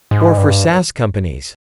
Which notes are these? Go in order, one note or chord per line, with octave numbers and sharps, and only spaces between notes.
G#2
G2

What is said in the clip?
Or for SaaS companies.